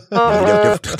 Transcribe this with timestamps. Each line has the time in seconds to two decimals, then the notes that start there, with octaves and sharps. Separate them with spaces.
0.16 A#3
0.30 G#3
0.40 F#3
0.45 G#3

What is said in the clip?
nee, der, der,